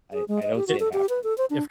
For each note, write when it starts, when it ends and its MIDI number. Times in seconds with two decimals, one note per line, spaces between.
0.13 0.24 68
0.28 0.40 56
0.43 0.55 75
0.55 0.67 67
0.67 0.76 66
0.80 0.89 69
0.93 1.06 67
1.09 1.22 71
1.24 1.36 69
1.38 1.46 72
1.50 1.63 62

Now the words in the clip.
I, I don't see it happening. If